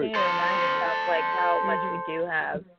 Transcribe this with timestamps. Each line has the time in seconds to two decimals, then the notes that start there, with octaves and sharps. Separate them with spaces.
0.15 A4 C5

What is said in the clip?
continue to remind yourself like how much we Mhm. do have.